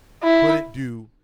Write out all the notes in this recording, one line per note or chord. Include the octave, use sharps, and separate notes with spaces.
E4